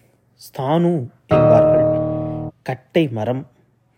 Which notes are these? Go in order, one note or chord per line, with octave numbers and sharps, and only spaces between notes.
D#1 D#5 F#5 E6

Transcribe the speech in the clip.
ஸ்தானு என்பார்கள். கட்டை மரம்